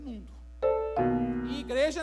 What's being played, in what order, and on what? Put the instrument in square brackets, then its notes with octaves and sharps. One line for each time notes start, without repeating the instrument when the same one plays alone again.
[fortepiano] A4 [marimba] C5 D5
[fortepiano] D#2 B2 [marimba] F5